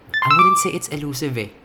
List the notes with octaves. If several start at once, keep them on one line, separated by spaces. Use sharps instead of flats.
A6
C6
E6
D6